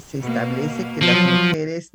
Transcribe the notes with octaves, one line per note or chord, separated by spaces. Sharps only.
B2 A#3
B2 F3 F#3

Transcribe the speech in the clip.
se establece que las mujeres